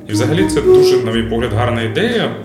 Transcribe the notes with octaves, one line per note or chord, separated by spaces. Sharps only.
D#4
D#4
F#4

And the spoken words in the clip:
І взагалі це дуже, на мій погляд, гарна ідея.